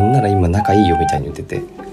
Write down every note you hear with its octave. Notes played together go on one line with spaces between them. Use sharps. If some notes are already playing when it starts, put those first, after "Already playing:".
Already playing: F#5
G#5
G5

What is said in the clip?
なんなら今仲いいよみたいに言ってて